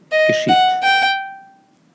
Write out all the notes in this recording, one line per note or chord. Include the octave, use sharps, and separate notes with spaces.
D#5
F#5
G5